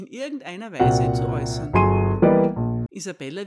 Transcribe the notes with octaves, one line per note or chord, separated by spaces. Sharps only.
C2 A#2 C4 F#4 F#5
G1 F#3 G#4 G#5 C6 D#7
E3 G3 A#3 B3 D5 D#5
A#1